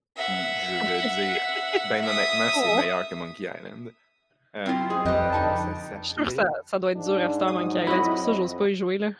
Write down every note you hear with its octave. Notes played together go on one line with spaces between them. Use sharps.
E5 F#5
E5 D#6
C4 E4 F4
G#3 C4 G#4
F2 G3 B4 D#5 G5
D3 D#4 A5
G#2 D4
F#3 D#6
F2 E4 F#4 D#5 B5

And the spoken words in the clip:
Puis je vais dire, ben honnêtement, c'est Oh. meilleur que Monkey Island. Euh, ça Je suis sûre que ça, ça doit être dur à Star Monkey Island. C'est pour ça que j'ose pas y jouer, là.